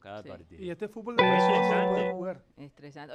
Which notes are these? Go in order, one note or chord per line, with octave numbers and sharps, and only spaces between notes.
F#3 B4 G5 A5